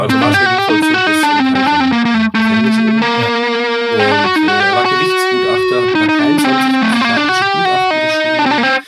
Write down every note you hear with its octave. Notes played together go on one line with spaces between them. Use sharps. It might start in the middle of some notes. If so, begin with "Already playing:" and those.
C4
D4
G4
F#4
G4
D#4
D#4
F#4
D#4
D4
C4
C4
D4
C4
A#3
A#3
A3
A3
A#3
C4
D4
F#4
D#4
F#4
G4
F#4
F#4
D#4
D#4
D4
D4
C4
A3
A#3
C4
A#3
D4
F#4
G4
F#4
D#4
D4
C4
D4
A#3
C4